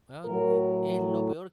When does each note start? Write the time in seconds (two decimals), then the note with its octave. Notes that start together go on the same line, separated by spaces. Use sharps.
0.25 A2 F#3 A#4